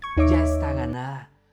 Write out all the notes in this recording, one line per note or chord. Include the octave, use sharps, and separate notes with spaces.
C#6 G#6
D#2 D#4 C#5 E5 D6